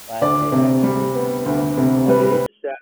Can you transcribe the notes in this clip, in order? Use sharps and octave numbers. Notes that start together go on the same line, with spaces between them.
D2 D5
C3
G3
B3
D2
C3
G3 B4
B4